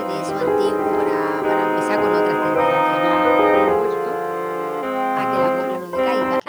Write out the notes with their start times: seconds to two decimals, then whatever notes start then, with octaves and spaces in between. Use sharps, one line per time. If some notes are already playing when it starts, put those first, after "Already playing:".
Already playing: F3 C4 D#4 B4
0.29 D3 G3 C4 D#4 G4
0.40 B4
0.47 G#4
0.66 G#4
0.79 G4
0.93 G#4
1.41 B2 G#3 C4 D#4 G4
1.98 G#4
2.42 C5
2.54 F3 C4 D#4 B4
3.11 C5
3.25 B4
3.39 G#4
3.54 G4
3.67 G2 D3 F3 G#4
4.81 F3 G#3 C4
5.37 C5
5.93 G#2 G3 C4 D#4 C5
6.21 C5